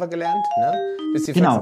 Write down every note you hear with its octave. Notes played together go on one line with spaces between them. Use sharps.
G#5
F5
G4
D#4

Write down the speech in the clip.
wir gelernt, ne? bis, die 14, genau.